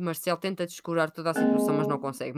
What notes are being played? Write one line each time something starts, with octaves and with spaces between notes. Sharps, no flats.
G#3 A#3 C4 A#4